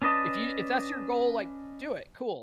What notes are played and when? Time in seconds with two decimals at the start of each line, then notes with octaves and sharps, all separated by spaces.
0.02 C#4 D4 B4 D#5 A5